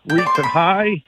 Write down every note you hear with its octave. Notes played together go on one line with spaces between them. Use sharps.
G5
D5
C6
C5
B5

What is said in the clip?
recent high.